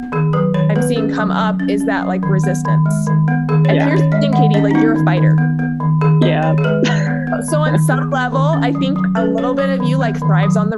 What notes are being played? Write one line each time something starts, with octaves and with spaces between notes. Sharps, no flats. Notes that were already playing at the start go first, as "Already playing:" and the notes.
Already playing: B3
D#3 G#4
F#3 B4
D#3 C#5
B3 B4
C#4 G#4
F#3
F#3
C#4
C#4
F#3
D#3
B3
D#3
G#3
D#3
B3
D#3 G#4
C#5
C#4
D#5
D#3
C#5
G#3 D#5
D#3 F#5
C#4 D#5
D#4
B3 F#4
D#3
D#3
B3
B3
D#3
D#3 G#4
B3 D#5
D#3 C#5
G#4
G#3 B4
D#3
B3
B3
D#3
D#3
B3 G#4
B3
D#3
C#4
F#3
F#3
C#4 B4
C#4 C#5
F#3 C#5
D#3
B3
D#3
F#3